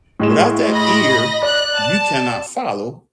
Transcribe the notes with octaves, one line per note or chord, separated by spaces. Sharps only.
A2 G#3 E7
D#5 B5 A#6
D5 F#6
A5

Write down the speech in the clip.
Without that ear, you cannot follow